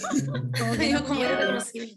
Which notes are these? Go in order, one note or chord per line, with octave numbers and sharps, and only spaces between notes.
C#3
B2
E2
D#2
F#4 D#5 F#5
G6